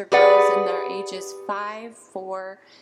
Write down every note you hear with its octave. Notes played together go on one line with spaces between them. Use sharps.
G4 G#4 B4 D5 F#5